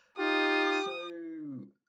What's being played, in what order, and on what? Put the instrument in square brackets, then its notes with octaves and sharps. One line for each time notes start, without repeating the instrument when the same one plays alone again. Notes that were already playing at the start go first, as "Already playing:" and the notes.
[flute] D#4 [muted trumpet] F4 [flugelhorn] G4 [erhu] D#6